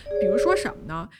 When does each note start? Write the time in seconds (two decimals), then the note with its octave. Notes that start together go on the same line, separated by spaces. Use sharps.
0.06 D5
0.11 G#4
0.16 C#5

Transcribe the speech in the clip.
比如说什么呢？